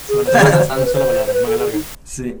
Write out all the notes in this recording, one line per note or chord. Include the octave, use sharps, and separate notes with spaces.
G#4
C5
G#4
C5
C5
B4
C5
C5
B4
A4
G#4
D#4